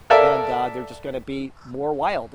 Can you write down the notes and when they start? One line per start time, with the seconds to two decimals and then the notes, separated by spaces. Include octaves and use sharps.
0.10 A4 A#4 D5 E5